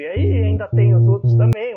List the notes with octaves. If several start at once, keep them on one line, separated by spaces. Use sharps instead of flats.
F#2
A#2
B2
A#2